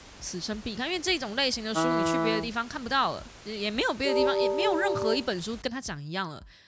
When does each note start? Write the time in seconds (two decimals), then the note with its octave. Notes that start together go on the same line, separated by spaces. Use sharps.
1.76 E3
4.05 G4 D5 A5 A#5 D#6